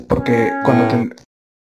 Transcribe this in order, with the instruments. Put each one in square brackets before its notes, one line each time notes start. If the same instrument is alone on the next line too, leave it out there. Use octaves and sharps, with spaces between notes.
[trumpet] C#4
[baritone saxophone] A2